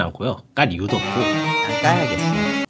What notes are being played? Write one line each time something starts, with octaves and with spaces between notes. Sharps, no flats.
F#4
G2
D#4
D#3
A#4
D4
B2
D4
E3
G#3
C#4